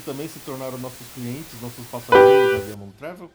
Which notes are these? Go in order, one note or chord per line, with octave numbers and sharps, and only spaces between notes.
G4 B4